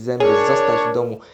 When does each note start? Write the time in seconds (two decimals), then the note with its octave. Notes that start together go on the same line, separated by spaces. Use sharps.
0.20 D4 G#4 A#4 C#5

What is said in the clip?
zęby, zostać w domu,